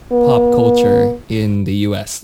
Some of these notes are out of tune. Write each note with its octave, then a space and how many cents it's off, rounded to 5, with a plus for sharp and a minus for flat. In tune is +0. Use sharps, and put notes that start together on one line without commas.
B3 -45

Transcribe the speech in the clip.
pop culture in the U.S.